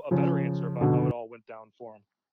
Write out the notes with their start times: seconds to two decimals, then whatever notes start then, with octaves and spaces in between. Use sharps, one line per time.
0.11 C#3 F3
0.81 B2 D3